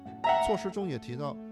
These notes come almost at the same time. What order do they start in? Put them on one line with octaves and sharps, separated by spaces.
A#5 E5 F#5